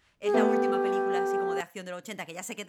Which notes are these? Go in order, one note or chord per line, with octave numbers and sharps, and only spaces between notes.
G#4
A3 B3 G4